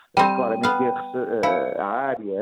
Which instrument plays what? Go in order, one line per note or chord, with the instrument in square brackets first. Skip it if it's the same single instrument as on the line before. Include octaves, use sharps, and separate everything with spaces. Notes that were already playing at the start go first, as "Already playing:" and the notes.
[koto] G3 C4 [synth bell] G5
[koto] B3 F5
[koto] E4 [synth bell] F5